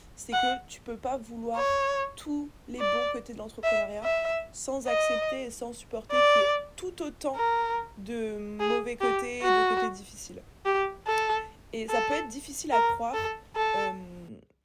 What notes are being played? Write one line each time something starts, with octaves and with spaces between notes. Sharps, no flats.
F#5
C#5
D5
E5
E5
D#5
D5
A#4
G#4
G4
F#4
G4
A4
A4
A#4
A4
A4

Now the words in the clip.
C'est que tu peux pas vouloir tous les bons côtés de l'entrepreneuriat sans accepter et sans supporter qu'il y ait tout autant de mauvais côtés, de côtés difficiles. Et ça peut être difficile à croire. Euh,